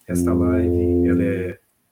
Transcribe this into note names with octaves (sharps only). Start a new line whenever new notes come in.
F2